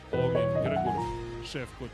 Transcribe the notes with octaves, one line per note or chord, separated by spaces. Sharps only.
E2 B2 B4
C#5
D#3 D#5
F#2
E5
F#5
G#5
A#2 A#5